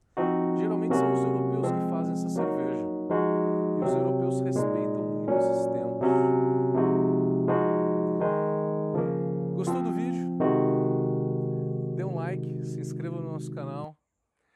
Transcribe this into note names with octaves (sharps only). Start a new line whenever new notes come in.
F3 C4 D#4 F#4
C3 F#3 A#3 C#4 F#4
F3 G#3 C4
F#3 A#3 D#4 F#4
F3 G#3 D#4 F#4
C3 F#3 C4
A#2 G#3 D#4
A#2 F#3 C#4
C3 F#3 C#4
C3 F3 G#3 D#4 F#4
F3 G#3 D#4 F#4
D#3 G#3 D#4
C#3 F3 A#3
F3 C4 F4
C3 D#3 G#3 D#4 F#4